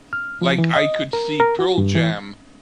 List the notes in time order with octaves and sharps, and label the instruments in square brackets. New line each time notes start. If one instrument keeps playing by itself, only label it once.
[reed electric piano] F6
F3
E3
D#5
A#4
A#4
F#4
G2
E3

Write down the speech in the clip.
Like I could see Pearl Jam